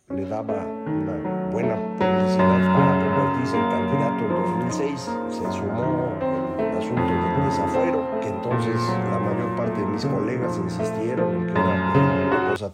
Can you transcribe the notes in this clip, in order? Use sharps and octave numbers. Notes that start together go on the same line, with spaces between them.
C#4
A3
D#3
F#3
A3
F#3
F#2
C#3
C#3
A#3
C#3
F3
D#4
A#3
F#2
D#3
C4
A3
F2
C#3
C4
A3
A#2
F#3
D#4
A3
C#3
F3
A3
F3
F#2
C#3
F#4